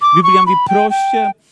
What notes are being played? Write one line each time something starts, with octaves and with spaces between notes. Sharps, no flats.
D6
C#6
B5
G5
G5